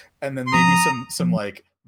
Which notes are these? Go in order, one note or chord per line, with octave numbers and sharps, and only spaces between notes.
C6
G#1 G#2 F3 C4 A#5 D#6
F3